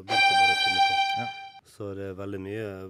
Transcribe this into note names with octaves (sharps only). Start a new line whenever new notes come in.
G5